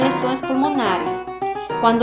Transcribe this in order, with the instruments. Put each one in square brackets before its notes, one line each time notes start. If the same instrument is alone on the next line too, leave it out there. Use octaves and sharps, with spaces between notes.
[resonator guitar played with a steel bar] D#3 F#3 B3 F4
F#4
F4
F#4
G4
F#4
A#2 F#3 B3 F4
F#4
F#4
G4
G#4
D#3 F#3 B3 A#4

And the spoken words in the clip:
lesões pulmonares. Quando